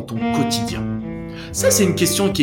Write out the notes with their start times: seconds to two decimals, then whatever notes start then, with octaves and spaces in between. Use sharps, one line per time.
0.18 A#3
0.71 A2
1.04 E3
1.56 G2
2.00 D4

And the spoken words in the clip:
ton quotidien? Ça, c'est une question qui